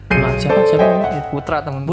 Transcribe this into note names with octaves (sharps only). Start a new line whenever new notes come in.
B1 G#4 G6 C7 C#7 D#7
A4 C5 D5 A5
C5 C#5 D#5 E5 G5 G#5
E5 F#5